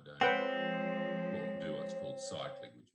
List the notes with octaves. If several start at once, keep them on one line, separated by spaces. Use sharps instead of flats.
F3 G#3 C4 B4 C#5 F#5 G5